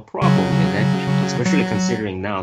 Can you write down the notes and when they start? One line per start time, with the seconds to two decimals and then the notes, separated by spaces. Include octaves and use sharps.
0.22 C#3 F#3
1.46 F#3